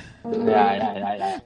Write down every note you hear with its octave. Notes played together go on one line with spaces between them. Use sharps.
A#3
A4
A#3
A4